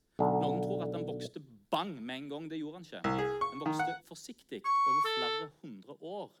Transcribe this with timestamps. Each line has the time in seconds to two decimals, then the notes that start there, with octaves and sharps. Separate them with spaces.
0.19 B1 D3
3.04 C2
3.18 G#4
3.41 C#6
3.66 D#3
3.79 F#5
4.65 C#6
5.05 A4